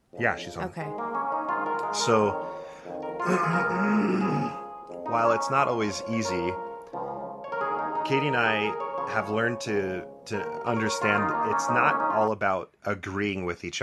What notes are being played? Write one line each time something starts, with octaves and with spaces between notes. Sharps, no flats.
F2 C#3 F3
G#2 D#3 G#3
A#3
C#4
D#4
G#2 D#3 F4
A#4
G#3
A#4
F2 D#3 C#5
F2 D#3
A#4
F4
F4
G#4
C#2 C#3 F3 A#4
C#2 C#3 F3 G#4
F2 F3
D#4
C#4
F2 F3 F4
C#5
C#5
C#2 C#3 F3 A#4
C#2 C#3 F3
C#5
A#4
D#2 D#3 G#4
D#4
D#4
A#4
D#2 D#3 A#4
G#4
A#4
C#5
C#2 C#3 F3 C#5
C#5
C#2 C#3 F3
D#2 D#3 A#4
A#4
C#5
A#4
D#2 D#3 F4
D#4
A#3
C#4
C#2 C#3 F3 D#4
A#3
C#4
D#4
F4